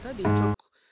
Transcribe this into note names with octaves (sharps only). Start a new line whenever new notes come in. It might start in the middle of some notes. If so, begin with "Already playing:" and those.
G#2